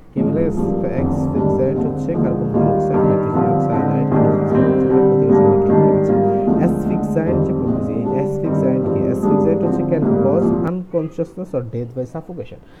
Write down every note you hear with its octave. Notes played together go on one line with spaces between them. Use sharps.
G#2 F3 G#3
G2 F3 A#3
F1 F2 D3
G#2 D#3 G3 D4
D#2 D3 G#3 C4
D#2 D3 F3 G#3
D#2 D#3 G3 A#3 F4
G1 G2 D#3
G2 D3 F3 C4 F4
D3 G#3 C4
A#1 G#2 D#3 G3 D4
D#2 D#3 G3 C4
D3 G3 C4
G#2 G3 A#3 D4
G#2 D#3 G3 D4
G#1 G#2 G3 A#3 F4
D2 D3 F3 G#3
D2 D3 G#3
F1 F2 D#3 G3 C4
A#1 A#2 G#3 C4
D3 G3 D4
G2 D#3 G3 C4
G#1 G2 F3 G#3 C4
G#2 G3 A#3 D4 G#4
D3 F3 C4
A#1 G#2 G3 A#3
C2 A#2 F3